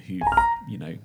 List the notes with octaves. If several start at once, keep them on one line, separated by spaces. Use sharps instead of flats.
G#5
A#5
F6
A#5